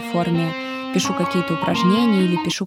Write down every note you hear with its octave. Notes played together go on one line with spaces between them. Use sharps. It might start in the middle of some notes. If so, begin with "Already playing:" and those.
Already playing: A#3
C4
C#4 C#6
C#6
A#5
A#3 C6
C#4
D#4
A#5